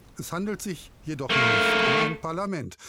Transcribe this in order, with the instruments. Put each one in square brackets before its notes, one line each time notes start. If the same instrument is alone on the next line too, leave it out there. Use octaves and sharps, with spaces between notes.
[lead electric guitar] A3 A#3